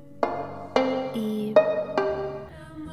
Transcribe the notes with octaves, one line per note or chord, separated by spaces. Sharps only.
F4
C4
D#5
G4